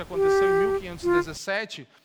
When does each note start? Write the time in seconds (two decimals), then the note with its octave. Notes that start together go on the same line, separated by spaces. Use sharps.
0.14 G4
1.03 F4